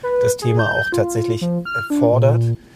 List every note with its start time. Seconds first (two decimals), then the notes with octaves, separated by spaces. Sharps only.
0.03 B4
0.42 G#4
0.59 G6
0.92 F4
1.41 F3
1.65 F6
1.90 D4
2.12 A#2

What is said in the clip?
das Thema auch tatsächlich fordert,